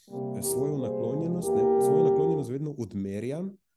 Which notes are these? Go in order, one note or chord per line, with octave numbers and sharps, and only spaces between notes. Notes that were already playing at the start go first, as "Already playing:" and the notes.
C3 G3 A#3
E2 C3 G3 G4 A#4
C3 G3 A#3 G#4 C5
E2 C3 F3 G#3
E2 E3 A#3 G4 A#4
C3 G3 A#3
E2 C#3 F3